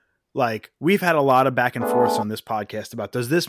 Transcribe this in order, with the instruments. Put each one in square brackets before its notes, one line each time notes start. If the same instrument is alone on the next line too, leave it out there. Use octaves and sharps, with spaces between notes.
[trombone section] A3 B3 [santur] C4 D4 G#4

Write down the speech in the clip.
like we've had a lot of back and forths on this podcast about does this